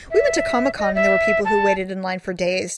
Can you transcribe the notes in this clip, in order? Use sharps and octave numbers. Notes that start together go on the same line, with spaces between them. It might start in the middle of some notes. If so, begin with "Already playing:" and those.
E5
D#5
E5
A5